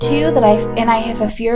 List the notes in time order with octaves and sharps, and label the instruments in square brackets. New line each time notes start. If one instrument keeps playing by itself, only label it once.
[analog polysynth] B2 G#3 B3 D#4 [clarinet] A#4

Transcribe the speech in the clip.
to that I and I have a fear